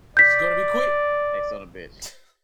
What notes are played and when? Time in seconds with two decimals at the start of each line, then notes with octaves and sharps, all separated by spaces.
0.17 D5 G6 B6